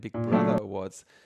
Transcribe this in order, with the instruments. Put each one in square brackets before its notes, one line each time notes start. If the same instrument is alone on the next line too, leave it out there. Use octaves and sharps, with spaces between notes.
[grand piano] A#2
F#3 A3 D4